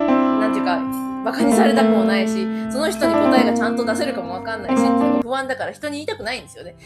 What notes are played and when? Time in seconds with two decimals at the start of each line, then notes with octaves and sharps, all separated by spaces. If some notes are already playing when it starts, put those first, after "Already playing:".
Already playing: D4 E4
0.08 C4
1.40 A#3
1.51 A3
1.77 A3
3.03 E4
3.14 D4
3.25 C4
3.36 A#3
4.69 C4
4.77 A#3
4.85 C4
5.01 D4